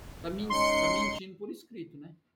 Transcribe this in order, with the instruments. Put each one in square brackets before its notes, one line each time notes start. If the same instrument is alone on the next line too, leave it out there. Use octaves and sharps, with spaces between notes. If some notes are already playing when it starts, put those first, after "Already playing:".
[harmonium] G#3 C#4 D#4 [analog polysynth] C6 C#7